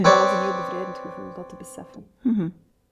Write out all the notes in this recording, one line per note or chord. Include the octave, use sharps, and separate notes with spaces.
C4 B4 C#5 D5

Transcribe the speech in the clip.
En dat was een heel bevrijdend gevoel, dat te beseffen. Mhm.